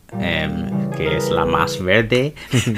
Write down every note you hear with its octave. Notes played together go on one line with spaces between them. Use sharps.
A#2 G3
C#3 E3 G3
G#4
A#4
B4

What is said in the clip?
em, que es la más verde.